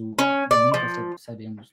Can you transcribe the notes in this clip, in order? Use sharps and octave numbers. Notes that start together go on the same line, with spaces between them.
C#4
D5
F3